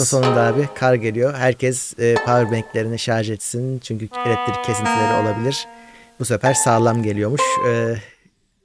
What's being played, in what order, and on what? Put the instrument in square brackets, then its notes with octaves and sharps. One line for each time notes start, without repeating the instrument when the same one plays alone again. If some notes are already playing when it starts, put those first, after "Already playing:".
[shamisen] G#3 C4 D#4
A4
[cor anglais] B3
[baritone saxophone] A#3
[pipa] A5
C5